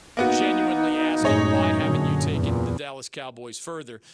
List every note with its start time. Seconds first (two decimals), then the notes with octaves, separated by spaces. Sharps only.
0.17 A#3 B3 D#4 F#4
1.24 F#2 A2 G#3 G#4 C#5 D#5
1.80 F#2 A#2 D3
2.36 E2 A#2